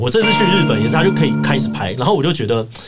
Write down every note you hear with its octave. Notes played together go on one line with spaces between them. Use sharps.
D2 A#4